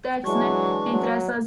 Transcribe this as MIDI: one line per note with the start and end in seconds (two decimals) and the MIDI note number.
0.25 1.06 52
0.25 0.82 54
0.25 1.06 56
0.25 1.06 62
0.25 1.09 85
0.92 1.29 54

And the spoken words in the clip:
techs, né, entre essas